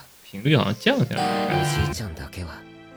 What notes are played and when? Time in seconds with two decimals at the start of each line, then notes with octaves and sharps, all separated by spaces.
1.17 G3 A#3 D#4 F#4 G4 D5
1.51 D3 E3 F4 G5